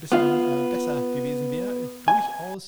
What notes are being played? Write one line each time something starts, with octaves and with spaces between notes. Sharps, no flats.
B3 F4 F5
G#5